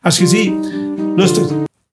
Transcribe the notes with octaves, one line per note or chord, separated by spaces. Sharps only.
G3 F4
G3 D#4
G3 D4
G3 D#4
D3 F4
D3 D#4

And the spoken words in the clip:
Als je ziet, luister,